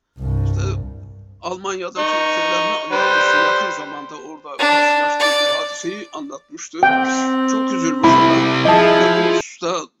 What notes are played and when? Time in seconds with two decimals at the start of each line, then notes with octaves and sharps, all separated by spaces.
0.18 C2 G2
1.98 D#4 C#6
2.92 G3 B4 C5
4.59 D4
5.20 D5
6.83 C4 G5
8.04 C3 G3 E4 B5
8.65 F3 E4 G#4 D#5 A5